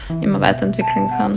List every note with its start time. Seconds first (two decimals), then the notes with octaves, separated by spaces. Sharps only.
0.10 E3
0.21 D#3
0.33 C#3
0.45 B2 E5
0.81 A5
1.11 F#5